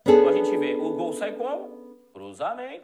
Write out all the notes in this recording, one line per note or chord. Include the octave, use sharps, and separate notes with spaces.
B3 C#4 D4 G#4 A4